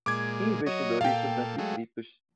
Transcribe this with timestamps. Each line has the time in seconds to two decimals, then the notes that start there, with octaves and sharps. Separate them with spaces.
0.06 A#2 G#3 D6 G#6
0.66 F#3 C#5 D#5
1.01 A#2 A4 F5 G5
1.58 F#3 G#3 A3